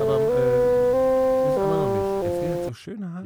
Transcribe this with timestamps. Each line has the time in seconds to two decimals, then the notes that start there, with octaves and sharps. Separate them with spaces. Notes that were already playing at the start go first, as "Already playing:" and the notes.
Already playing: A3
0.28 B3
0.93 C4
1.57 G3
2.21 F3